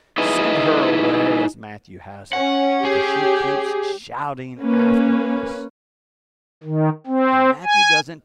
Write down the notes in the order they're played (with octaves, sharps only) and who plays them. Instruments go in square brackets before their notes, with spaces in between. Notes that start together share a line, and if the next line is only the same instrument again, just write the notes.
[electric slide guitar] D#4 E4 G#4 B4 D#5
[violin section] C#4 [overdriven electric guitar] F#5
[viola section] G4 [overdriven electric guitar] G#4
[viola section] A#3 C#4 B4
[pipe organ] D#3
C4
G#5